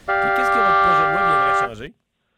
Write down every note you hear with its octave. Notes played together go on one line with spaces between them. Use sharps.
G4 D5 F5